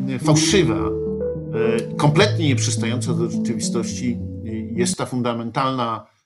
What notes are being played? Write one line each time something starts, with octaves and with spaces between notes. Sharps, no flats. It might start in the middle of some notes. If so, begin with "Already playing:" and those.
Already playing: G3
D#3 D#4
E4
D#2
D#2 A4
G3
B4
D#3
A4
A3 B4
E3
A2
A2
A3
E3
A3
F#3
F#2
F#2
A3
F#3